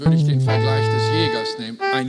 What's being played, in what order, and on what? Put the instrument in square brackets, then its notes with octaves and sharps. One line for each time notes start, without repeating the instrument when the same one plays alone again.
[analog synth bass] E3
D3
C3
[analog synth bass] A2 [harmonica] C4 E4 A4
[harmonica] G4